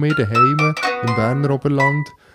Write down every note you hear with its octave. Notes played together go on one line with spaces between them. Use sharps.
F6
E6
D6
D6
B3 D#4 F#4 C#6
C6
B5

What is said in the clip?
mir daheim im Berner Oberland.